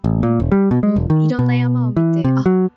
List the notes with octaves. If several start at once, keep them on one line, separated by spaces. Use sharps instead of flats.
A1
A#2
E1
G3
B2
G#3
E1
D#3
B2
E3
C3
F#3